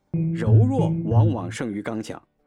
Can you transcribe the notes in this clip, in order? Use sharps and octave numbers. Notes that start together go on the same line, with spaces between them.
E3
A2
E3
A2